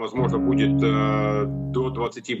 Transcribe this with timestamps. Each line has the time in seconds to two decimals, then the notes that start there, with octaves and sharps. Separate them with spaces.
0.17 C#2 C#3 F#3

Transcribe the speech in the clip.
возможно, будет до 20